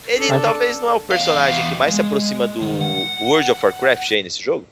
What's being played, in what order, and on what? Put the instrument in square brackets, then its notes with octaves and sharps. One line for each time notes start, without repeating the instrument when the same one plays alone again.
[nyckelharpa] D4 A4
[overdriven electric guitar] E2 F5
[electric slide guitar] G#3
D#3
F#5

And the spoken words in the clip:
Ele A gente- talvez não é o personagem que mais se aproxima do World of Warcraft aí nesse jogo.